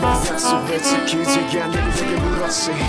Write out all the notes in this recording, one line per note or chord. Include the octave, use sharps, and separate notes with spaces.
B3
B3
C#4
C#4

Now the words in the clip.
약속 왜 지키지 않냐고 내게 물었지.